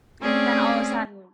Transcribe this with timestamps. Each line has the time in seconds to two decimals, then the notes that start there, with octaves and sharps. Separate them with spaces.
0.20 A3 C4 C#4 G#4 D5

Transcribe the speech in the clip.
then all of a sudden